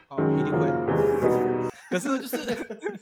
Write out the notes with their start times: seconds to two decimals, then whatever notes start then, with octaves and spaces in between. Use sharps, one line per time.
0.17 F#2 D#3 G#3
0.52 F#2 C#3 F3 A#3
0.87 E2 C3 E3 G#3
1.22 B2 G3 B3 D#4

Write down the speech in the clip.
啊，一定会啊。可是就是